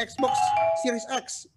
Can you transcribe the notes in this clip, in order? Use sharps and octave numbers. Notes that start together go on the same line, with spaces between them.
G5
G#5
F#5
G#5
E5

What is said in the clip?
Xbox Series X,